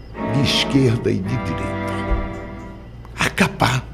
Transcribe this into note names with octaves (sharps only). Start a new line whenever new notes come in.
E3 F#3 A3 A#3 C#4 D#4
G2 G3 B3 E4 F5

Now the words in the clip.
de esquerda e de direita. Acabar.